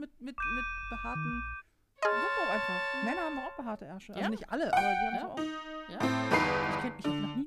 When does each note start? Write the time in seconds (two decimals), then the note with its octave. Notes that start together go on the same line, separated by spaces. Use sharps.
0.38 E1 D6 G6 D#7
0.83 F#1
1.15 D#3
1.33 A#1
2.02 G#4 C#5 D#5 A5 C6 F6
4.73 F#5 G5
5.37 D#4
6.00 A2 C4
6.31 G1 E2 D#4 B4 C7
7.05 D3